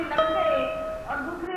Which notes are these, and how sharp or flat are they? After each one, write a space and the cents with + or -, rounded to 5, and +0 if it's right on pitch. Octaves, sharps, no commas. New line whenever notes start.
D#5 +40